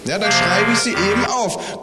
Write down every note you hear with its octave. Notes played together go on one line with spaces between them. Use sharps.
C3 F3 A#3 C5 F5
A#4
F2 D#3 G3 G4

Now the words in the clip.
Ja, dann schreibe ich sie eben auf.